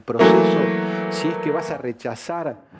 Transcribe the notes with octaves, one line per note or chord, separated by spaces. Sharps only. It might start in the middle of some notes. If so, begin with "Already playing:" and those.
E3 F#3 A3 A#3